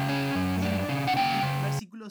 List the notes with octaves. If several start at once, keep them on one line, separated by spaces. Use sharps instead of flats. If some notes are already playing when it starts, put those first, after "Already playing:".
Already playing: C#3 G5
C#4
F#2
D4
C#3
F#5
A#3 G5
C#3